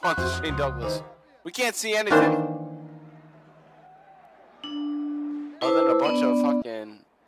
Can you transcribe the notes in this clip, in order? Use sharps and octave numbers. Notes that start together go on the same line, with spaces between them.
F#5 B5 C#6 F#6
F2 F#4 G#4 C5 E5
F#3 D#6
C#2 F3 F#3 F4
D#3 E3 D#4 E4 G4 C5 D6
D#3 E3 A#3 D4 C5
D4
E4 B4 C5 A5 D6 E6
B3 D4 D5